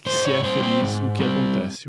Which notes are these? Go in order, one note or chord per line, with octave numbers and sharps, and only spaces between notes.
G#2 C5
C#5
G3 C4 C5
C5
G#2
G3 C4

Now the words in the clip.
que se é feliz, o que acontece,